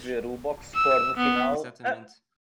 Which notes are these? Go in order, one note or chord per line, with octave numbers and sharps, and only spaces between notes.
E6
B3